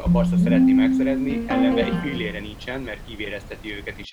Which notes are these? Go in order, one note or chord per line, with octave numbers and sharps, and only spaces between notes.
F3
C4
A#3
C4
A#3
G3
F3